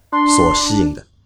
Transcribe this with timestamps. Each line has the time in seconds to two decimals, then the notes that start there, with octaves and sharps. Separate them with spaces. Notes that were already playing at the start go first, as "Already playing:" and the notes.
0.12 D4 C6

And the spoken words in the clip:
所吸引的。